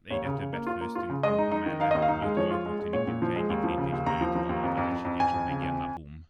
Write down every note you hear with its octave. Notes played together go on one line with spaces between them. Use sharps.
D#2 C#5
C#3
C#3
A#3
F4
A#3
F4
C#3
G#3 D#5
D#4
D#4
D#3
D#4 F5
D#2 D#5
F5
D#4
G#3
F3 C#5
F4
G#3
G#3
A#2 C#5
A#2
F3
G#3
D#2
F3
C#3
D#2
D#2 A#5
F3
F3
D#2
F2
F2
F2
F2
F2 G#5
F2
C#3
F2